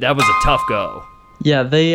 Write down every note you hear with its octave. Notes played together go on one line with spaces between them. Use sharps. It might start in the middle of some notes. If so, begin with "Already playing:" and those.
C6 D#6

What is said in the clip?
that was a tough go. Yeah, they